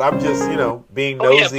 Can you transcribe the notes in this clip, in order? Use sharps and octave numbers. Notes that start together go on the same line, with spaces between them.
C2 C3 G3 C#4 C5
A#4
G#4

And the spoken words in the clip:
I'm just you know being nosy.